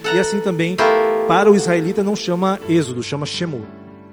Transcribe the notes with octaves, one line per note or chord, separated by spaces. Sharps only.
A4 F#5 A#5
A3 B3 E4 F4 G4 A#4